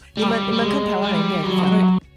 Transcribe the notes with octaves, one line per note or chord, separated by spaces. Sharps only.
G3
G3
G#3
G3
F#3